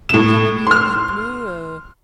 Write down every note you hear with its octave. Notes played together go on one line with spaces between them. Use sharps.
A2 E7
C6 F6